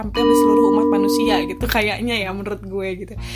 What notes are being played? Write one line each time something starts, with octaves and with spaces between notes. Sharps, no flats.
B3 D4 A#4 B5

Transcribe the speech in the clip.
hampir di seluruh umat manusia gitu kayaknya ya menurut gue gitu.